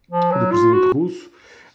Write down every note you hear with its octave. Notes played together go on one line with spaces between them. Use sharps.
F3
F#3
F4
F#4